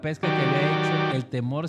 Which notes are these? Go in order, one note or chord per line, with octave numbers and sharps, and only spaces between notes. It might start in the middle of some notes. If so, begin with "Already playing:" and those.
D#3 F#3 G4 D5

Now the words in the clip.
pesca que había hecho, el temor